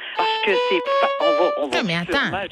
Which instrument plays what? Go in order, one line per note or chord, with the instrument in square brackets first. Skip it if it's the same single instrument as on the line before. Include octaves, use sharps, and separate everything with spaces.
[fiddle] A4
B4
C#5
D5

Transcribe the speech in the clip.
parce que c'est on va on va non, mais attends.